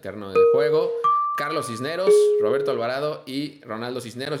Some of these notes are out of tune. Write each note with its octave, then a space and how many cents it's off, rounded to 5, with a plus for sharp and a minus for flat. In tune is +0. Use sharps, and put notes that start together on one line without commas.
A#4 +5
D6 -5
G#4 +10